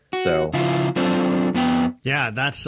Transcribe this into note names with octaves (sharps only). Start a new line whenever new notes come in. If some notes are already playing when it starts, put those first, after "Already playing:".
F#4
C#3 F3 E4 F4
F#3 C4 D4 F4 A4 C5
F2 B3 B4 G5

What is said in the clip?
So Yeah, that's.